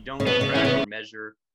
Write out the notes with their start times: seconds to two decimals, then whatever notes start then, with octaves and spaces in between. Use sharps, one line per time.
0.20 C#3
0.26 B2 B3
0.41 C#3
0.54 E3 C#4
0.65 C#3 B3